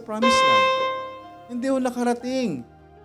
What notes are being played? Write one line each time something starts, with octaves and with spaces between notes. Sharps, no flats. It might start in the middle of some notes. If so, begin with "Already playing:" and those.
C5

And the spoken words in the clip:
promised land. Hindi ho nakarating.